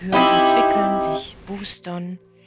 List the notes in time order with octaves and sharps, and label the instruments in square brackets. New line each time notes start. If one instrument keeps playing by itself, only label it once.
[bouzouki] C4 D#4 E4 G4